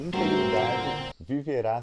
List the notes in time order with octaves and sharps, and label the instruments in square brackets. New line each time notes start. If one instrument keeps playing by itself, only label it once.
[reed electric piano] G2 [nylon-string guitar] A3 C#4 F#4 [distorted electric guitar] C4 C5 [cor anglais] A#4
[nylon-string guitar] A#2 D3 F#5